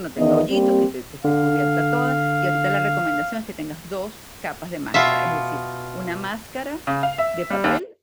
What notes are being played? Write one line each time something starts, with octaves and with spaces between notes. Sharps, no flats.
E2 D#3 E3 B3 D#4 D#5
G3 A#3 C4 G4
D3 F5
B2 F4 E5
C#3
F5
E5
G3
D#2